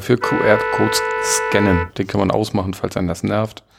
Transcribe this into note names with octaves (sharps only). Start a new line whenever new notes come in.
A4 B4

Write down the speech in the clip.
für QR-Codes scannen. Den kann man ausmachen, falls einen das nervt.